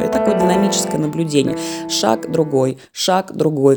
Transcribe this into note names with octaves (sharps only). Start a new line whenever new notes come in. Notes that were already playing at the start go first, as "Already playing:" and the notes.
Already playing: A3 B3
A3
G3
F3
G3
E3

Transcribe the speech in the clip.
Это такое динамическое наблюдение. Шаг другой, шаг другой.